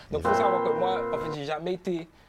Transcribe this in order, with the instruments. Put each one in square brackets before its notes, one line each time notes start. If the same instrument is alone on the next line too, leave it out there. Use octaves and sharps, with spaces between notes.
[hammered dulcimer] A#2 C4 B4 C5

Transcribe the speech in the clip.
Donc, il faut là- savoir que moi, en fait, j'ai jamais été